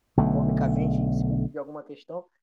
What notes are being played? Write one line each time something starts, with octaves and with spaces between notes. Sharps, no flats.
B1 D3 A3